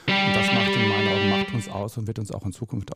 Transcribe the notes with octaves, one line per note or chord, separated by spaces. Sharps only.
G3 G4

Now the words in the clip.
Und das macht in meinen Augen, macht uns aus und wird uns auch in Zukunft